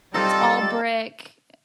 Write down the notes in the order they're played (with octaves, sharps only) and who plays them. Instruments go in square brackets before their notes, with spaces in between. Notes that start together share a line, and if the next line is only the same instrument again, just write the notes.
[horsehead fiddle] G3 [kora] C4 D#4 F4 [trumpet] A4 [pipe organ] A6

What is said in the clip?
It's all brick.